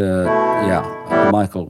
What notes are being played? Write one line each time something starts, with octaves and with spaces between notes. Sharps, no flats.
B2 A3 E4
A2 E3 G3 B3 E4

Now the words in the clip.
uh, yeah, the Michael